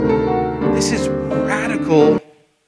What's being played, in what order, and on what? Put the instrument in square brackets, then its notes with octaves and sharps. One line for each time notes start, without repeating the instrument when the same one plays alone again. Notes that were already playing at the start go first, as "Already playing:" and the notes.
Already playing: [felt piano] D2 C3 D#3 A3 [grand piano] A#4
[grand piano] A4
F#4
[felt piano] D#2 D3 G3 [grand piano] D4
[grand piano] C4
[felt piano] D#3 A3 D#4 [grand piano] C4
[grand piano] D4
[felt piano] A2 F#3 A3 D4 [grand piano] A#4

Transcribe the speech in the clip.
This is radical